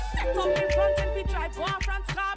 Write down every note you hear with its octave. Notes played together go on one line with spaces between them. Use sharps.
C5
F#4
D5
D5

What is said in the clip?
Set up me front and fi drive go a France car.